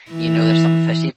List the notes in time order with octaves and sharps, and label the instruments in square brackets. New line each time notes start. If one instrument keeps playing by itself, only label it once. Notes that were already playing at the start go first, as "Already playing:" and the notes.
[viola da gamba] E3